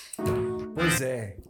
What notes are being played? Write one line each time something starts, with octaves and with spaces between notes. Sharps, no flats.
A3 D#4 F#4
D2 E3 F3 B3 C4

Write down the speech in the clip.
Pois é.